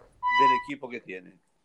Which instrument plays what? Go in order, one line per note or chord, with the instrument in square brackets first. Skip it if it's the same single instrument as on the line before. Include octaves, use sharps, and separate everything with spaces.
[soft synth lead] B5